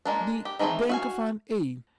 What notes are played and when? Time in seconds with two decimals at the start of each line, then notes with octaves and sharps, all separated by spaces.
0.05 G#3 A#3 D4
0.45 G4
0.59 D#3 E3 A3 C4 G#4
0.89 F#4 F5 G#5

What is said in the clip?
die denken van, hé,